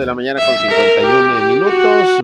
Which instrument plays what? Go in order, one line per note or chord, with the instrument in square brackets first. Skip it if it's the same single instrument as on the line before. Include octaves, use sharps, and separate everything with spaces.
[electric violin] E5
A#4
G4
G4
F#4